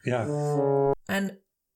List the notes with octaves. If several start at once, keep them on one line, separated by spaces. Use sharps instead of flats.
D3
C#3